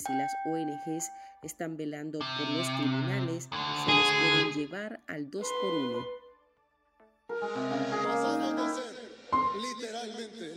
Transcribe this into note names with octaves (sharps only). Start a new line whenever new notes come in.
G5
C3
D2 D3
G#4
B4 C6
A#4
G#3
C3
C#3
G#4
A#3
D#4
G5
E4
C6